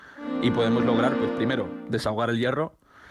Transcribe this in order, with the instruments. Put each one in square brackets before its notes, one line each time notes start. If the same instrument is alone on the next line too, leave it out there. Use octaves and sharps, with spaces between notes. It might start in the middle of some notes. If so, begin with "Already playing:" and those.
[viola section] F3 A#3 C4 D4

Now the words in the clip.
y podemos lograr, pues primero, desahogar el hierro